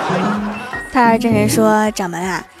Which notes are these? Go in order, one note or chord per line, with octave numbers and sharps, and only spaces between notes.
F#3
G#3
E7
A#6
G#3
B3
D#1
E3